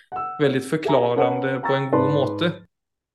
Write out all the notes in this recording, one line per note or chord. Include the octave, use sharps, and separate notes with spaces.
F#5 E6
G4 A4 E5 G#5 A#5
C#4 A#4 B4 F#5 A5
G5 A#5 C#6 E6 A6
G#2 B4 D5 A5 C6